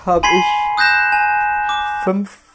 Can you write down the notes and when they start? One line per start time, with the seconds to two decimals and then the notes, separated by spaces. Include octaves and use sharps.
0.23 G#5 B5 C6 G#6 B6 C7
0.77 D#6 F#6 G6 A#6 E7
1.12 G#5
1.69 D6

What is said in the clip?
habe ich 5,